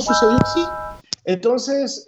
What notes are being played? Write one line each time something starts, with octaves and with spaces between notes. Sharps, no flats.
D#5 G#5 B5 E6 F6 G6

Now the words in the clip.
sucedió así. Entonces,